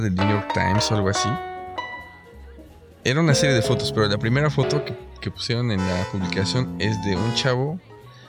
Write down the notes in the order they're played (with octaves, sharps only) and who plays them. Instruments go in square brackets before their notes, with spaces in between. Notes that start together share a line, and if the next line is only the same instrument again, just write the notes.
[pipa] A3 D4
A#5
D#3 G3
F#4
B5
[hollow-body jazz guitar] A#3 A#4 C5
C#2 G#4 E5
F#4 G#4 D5 E5
[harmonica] C4 A4 B4
[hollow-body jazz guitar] F2 [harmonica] A4 B4
[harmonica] A5
[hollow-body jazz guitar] A#2 [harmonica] G#4 B4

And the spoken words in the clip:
del New York Times o algo así. Era una serie de fotos, pero la primera foto que, que pusieron en la publicación es de un chavo